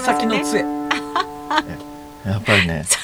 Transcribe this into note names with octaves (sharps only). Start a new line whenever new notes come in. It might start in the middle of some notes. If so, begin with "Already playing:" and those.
D3 A4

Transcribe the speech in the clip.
先の杖。やっぱりね、